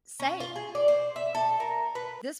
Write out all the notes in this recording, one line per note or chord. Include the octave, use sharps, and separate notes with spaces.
C#4
F4
G#4
D5
C5
E5
A4
A#4
B4